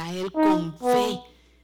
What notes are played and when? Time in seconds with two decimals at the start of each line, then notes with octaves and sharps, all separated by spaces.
0.36 D#4
0.83 B3